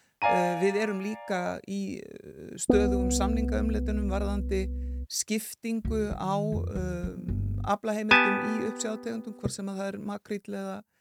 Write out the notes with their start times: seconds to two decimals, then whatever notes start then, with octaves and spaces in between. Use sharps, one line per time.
0.22 D5 F5 G#5 A#5 D#7
2.69 C2 B3
5.85 D2
6.11 D#3
6.52 F2
6.75 D#2
7.03 F3
7.28 G1
8.11 B3 G4 G#5 A5